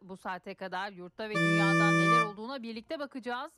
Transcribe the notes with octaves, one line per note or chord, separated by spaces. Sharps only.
E3 D5 D6